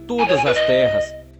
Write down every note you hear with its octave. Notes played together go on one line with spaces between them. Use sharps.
G#5
C#5
G#5
B4
D#5